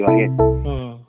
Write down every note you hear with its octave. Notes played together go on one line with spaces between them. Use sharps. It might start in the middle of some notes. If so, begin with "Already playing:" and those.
C3 E4 A4
C2 E4 A4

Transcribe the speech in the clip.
Wahid. Hmm.